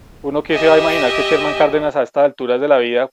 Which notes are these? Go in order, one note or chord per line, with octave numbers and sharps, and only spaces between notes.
G4 D#5 E5 G#5